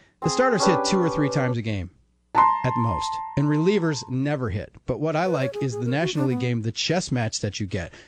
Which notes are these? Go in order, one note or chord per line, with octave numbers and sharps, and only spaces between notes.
C4 G#4
C#4 D4 G4 B4
A5 A#5 C6
B4
C#5
G#4
G#4
A#4
F#4
D4
B3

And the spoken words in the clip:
the starters hit two or three times a game at most, and relievers never hit. But what I like is the National League game, the chess match that you get.